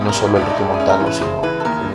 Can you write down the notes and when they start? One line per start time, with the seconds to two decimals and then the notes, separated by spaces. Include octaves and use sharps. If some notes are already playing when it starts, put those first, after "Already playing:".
Already playing: C#2 B2
0.09 A#4
0.14 G3
0.26 E4
0.36 C#2
0.41 D4
0.50 D#4
0.58 G#3 D4
0.74 G#4
0.80 C#4
0.89 A#4
1.00 E3
1.06 B4
1.22 C#3 C5
1.43 E3 B4
1.60 A4
1.65 D#2 A#4